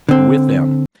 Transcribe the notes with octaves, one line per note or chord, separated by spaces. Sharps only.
D3 C4